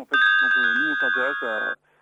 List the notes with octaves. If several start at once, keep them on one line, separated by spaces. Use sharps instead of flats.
D#6 G6
G#6
G6
G#6
G6
D#6 F#6 G#6
G6
G6
C#6 F6